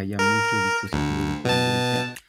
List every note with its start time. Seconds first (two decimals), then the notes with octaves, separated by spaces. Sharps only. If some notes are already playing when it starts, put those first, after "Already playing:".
0.19 A#4
0.93 D2
1.45 B2 A5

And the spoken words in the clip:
haya muchos dispositivos de convivencia.